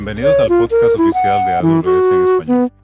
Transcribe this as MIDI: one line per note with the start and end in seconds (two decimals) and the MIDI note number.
0.23 0.49 73
0.49 0.64 65
0.71 0.94 70
0.98 1.13 64
1.14 1.60 78
1.62 1.80 52
1.85 2.39 66
2.47 2.64 59